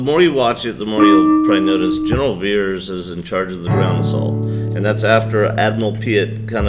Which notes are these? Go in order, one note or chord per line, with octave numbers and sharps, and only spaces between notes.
D#4 D6
A2 D3 F#3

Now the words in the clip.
more you watch it, the more you'll probably notice General Veers is in charge of the ground assault, and that's after Admiral Piett kind